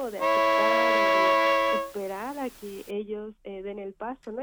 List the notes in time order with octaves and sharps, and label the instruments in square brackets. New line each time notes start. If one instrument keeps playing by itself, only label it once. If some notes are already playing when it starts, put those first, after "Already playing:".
[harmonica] E4 C#5